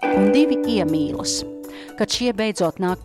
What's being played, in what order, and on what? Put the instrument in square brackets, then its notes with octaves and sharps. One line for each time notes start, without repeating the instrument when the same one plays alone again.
[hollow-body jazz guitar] D4 B4 G5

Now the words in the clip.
un divi iemīlas. Kad šie beidzot nāk